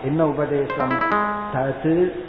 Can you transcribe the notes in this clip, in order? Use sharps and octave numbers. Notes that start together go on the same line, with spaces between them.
C5
C4
E4
E4
G#3